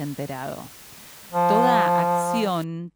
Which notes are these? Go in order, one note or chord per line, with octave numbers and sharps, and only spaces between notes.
F3